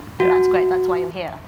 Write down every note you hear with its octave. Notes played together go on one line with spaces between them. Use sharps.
F#4